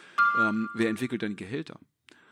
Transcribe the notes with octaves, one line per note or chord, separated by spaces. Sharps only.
D6 F6